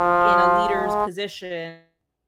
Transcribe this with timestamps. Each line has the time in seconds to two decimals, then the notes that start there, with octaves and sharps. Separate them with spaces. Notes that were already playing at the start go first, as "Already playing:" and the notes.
Already playing: F3
0.71 G#3